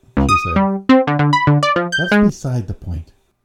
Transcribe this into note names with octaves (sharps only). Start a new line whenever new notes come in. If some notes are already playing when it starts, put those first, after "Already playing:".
C#2
D#6
G3
C4
D3
D3
B5
D3
D5
F3
G6
G#3